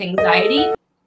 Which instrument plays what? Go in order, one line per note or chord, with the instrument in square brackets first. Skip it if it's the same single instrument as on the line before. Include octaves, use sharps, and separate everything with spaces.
[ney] A4 B4 [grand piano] D#5
[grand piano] F#5